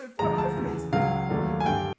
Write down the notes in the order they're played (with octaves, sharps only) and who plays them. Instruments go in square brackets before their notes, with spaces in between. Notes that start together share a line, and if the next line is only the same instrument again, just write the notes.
[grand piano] D2 D3 F3 G#3 A#5
A5
E2 C#3 E3
C#2 C#3 F#3 F5
D#2 D#3 F#3 A3 D4
G#5
G2 D3 G3 G5